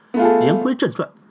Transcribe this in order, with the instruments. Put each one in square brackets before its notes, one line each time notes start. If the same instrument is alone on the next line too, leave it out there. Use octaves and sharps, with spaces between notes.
[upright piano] B3
A3
F4
G#4
A4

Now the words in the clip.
言归正传，